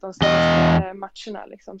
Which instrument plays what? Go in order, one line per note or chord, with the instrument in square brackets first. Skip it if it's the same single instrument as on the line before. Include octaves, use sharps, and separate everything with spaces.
[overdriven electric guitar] E2 D#5